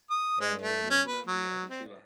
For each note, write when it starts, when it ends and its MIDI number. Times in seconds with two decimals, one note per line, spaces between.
0.11 0.39 87
0.41 0.54 56
0.62 0.87 57
0.90 1.02 61
1.07 1.21 71
1.27 1.64 54
1.69 1.83 60